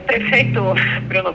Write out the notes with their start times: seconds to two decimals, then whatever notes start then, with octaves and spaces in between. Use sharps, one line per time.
0.16 G#3
0.27 D#3
0.39 B2